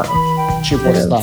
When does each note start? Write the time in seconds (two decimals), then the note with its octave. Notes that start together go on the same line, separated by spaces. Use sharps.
0.07 B5
0.37 G5
0.70 G4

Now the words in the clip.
Mm, Ci può stare.